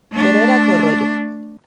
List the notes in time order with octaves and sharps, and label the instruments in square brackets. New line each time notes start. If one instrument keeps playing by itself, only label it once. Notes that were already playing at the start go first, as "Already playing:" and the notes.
[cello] A3 D4